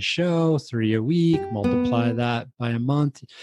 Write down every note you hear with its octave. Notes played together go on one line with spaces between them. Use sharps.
G4
B3